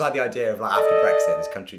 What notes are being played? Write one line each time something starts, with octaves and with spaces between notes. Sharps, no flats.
A4 D5 D#5